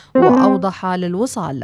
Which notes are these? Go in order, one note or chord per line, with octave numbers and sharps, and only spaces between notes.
C4
F#4
B3
C4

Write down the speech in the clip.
وأوضح للوصال.